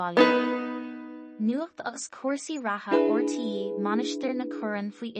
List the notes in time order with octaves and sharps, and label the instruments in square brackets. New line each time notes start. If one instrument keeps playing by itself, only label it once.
[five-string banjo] B3 D#4 B4
[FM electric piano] D4 E4 G#4 B4